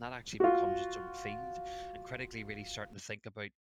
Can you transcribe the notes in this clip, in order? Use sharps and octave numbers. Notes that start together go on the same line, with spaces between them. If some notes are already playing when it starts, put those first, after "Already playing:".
F4 F#4